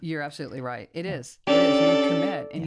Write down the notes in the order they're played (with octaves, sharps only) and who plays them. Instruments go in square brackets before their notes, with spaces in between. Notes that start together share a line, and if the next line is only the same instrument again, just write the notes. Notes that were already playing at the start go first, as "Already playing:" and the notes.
[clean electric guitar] C#4 D4 G4 [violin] A4 D5